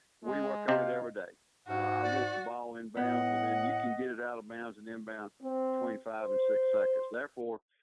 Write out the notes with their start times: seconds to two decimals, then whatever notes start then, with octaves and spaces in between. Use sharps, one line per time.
0.25 G#3
0.68 C3 C4 D#5 F5
1.68 G#2 F#4
2.03 D5
2.97 A2 B3 D#5 F#5
5.41 C4
6.23 C5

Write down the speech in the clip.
we work on it every day. Uh, I want the ball inbounds, well, then you can get it out of bounds and inbound 25 and six seconds. Therefore,